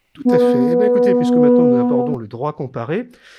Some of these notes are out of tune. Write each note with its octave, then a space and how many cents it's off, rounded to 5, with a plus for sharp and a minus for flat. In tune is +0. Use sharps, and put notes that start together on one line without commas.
B3 -15